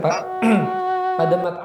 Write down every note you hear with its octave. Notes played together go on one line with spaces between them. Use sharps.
F#4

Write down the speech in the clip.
Pak. Pada mat